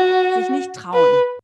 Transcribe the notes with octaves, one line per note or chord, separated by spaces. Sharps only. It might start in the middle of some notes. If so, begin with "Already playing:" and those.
Already playing: F#4
B4